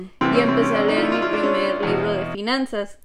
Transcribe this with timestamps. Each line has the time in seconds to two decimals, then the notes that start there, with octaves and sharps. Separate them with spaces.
0.21 C2 C3 E3 C4
0.34 C#4
0.48 C4
0.62 C#4
0.75 D4
0.88 D#4
0.97 F4
1.02 E4
1.12 F4
1.22 F4
1.33 D4
1.43 C#4
1.83 E2 B2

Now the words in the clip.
Y empecé a leer mi primer libro de finanzas.